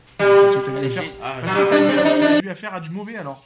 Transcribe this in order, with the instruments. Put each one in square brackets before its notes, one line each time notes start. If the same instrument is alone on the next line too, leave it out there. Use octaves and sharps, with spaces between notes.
[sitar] G3
F#3
G3
D4
C4
D4
D#4
D4